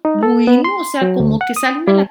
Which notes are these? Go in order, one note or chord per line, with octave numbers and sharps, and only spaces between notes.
D#4
A4
B3
C6
F#3
D2
F#5
D#6
G3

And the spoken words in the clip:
bueno, o sea, como que salen a la